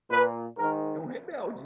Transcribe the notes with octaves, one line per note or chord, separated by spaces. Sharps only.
A#2 B4
G#2 D#3 A#4